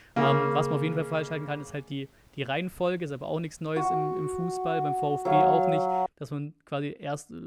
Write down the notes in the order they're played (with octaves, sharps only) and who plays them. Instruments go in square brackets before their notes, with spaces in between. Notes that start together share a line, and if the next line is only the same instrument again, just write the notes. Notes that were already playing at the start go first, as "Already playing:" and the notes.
[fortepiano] C#3 A#3
[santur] F#4
F#3 C#5 F5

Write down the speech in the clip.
Ähm, was man auf jeden Fall falsch halten kann, ist halt die, die Reihenfolge, ist aber auch nichts Neues im, im Fußball, beim VfB auch nicht, dass man quasi erst,